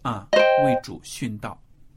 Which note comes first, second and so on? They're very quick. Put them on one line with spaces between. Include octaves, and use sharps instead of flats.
D#5 C5 G5